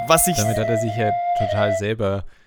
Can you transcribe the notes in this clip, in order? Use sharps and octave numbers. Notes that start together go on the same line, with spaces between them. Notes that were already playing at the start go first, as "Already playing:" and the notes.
Already playing: F5
F5
E5
D#5
E5
F5
E5
D#5
E5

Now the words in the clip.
Was ich, damit hat er sich ja total selber